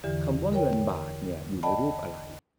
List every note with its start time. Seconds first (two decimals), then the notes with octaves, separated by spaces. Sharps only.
0.04 E2 D3 E3 G4
0.53 A#4 C#5 G5
1.63 D5 D#5 G5 A5 B5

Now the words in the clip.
คำว่าเงินบาทเนี่ยอยู่ในรูปอะไร